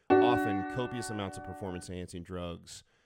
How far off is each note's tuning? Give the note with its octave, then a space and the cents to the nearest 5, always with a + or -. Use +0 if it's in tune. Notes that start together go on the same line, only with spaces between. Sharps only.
D4 +0 F#4 +20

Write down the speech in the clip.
often copious amounts of performance enhancing drugs.